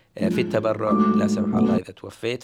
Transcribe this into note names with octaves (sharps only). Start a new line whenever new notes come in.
G#2 F3 G#3
G#2 F#3 A3 D6
B2 F#3 A3